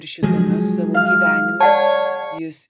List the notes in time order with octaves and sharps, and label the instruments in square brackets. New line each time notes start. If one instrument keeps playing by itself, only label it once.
[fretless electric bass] F3 F#3 G#3 [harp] G#4
[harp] F5 F6
[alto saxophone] C#5 [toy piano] D5 F#5 A5